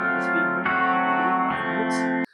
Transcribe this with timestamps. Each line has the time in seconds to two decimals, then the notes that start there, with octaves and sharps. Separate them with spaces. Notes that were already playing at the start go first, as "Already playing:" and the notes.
Already playing: F#3 A3 C4 F4
0.66 F#3 A3 C4 F#4
1.50 F3 A3 C4